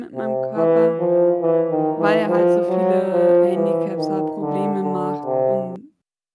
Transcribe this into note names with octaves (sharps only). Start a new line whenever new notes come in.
C3
E3
F3
E3
D#3
E3
F3
F#3
F3
E3
D#3
D3
D3
C3